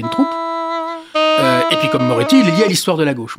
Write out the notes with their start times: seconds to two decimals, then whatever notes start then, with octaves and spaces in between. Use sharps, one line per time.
0.04 E4
1.15 D#4
1.43 E4
1.71 D#4
1.99 D#4
2.18 C#4
2.27 D#4